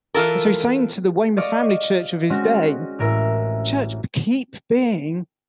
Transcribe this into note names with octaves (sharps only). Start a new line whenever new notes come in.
E3 F4 A4 A#4
D5 D#5 F5 C#6
G#3 C4 C#4 F#4
A1 A2 A#4 E5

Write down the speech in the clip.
And so he's saying to the Weymouth Family Church of his day, "Church, keep being